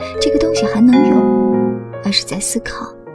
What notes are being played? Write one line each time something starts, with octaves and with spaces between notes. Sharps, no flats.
A4 C#5
F#3 G#3 B3 F#4 C5 G#5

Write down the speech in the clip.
这个东西还能用，而是在思考：